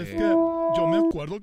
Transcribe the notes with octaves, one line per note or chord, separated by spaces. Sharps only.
E4